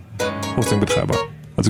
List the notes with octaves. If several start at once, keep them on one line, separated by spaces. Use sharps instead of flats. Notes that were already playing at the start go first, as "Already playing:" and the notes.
F#2 D#3 G#3 C#4 B4 D#5
A#4 C#5
C#5
G#4 B4
G#4 B4
A#4 C#5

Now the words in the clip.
Hosting-Betreiber. Also